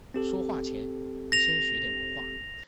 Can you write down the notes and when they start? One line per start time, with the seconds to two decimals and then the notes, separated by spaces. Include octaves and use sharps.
0.14 C4 G4 A4
1.32 A#6 F7